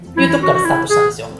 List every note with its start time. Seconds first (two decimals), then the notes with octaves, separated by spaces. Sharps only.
0.17 E4
0.29 E4
0.42 F#4
0.54 F#4
0.65 E4
0.90 G#4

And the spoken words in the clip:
いうとこからスタートしたんですよ。